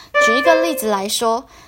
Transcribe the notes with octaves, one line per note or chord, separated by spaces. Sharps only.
D5
C5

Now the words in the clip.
举一个例子来说，